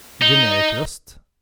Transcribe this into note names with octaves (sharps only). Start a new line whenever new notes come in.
D#4